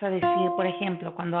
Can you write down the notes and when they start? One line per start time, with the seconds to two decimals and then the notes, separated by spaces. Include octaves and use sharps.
0.22 F4